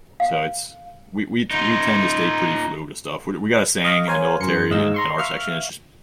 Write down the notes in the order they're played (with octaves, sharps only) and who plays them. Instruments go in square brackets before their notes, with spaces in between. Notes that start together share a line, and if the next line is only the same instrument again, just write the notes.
[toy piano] F5
[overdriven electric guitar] D#4 F4
[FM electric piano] D#5 F5 C#6
A#4 C5 C#5 F5 G#5
F#2 A#4 C6 C#7
G#2 D#5 F5 E6
A#5 C6 C#6
E5 F5 C#6 F6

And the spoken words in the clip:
So it's we we, we tend to stay pretty fluid with stuff. We, we got a saying in the military in, in our section. It's just